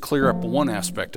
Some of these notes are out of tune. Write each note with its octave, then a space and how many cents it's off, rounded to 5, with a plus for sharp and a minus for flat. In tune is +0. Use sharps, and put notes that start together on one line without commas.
F3 +20 A3 +40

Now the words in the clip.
clear up one aspect